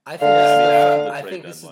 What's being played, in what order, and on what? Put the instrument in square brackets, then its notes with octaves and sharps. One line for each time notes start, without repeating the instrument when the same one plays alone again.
[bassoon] D3 [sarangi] F5